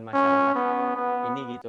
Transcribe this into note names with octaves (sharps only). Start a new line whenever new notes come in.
C#4
B3
B3